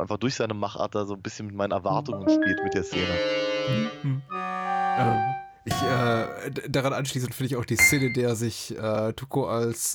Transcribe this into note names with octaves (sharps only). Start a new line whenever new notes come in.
D3
D5
D#4
G#6
G4
D3 D#4 G#4 C5
F#3 D5 D#6
G5
G#2 C#3 F3 B3 F#4 F5
C7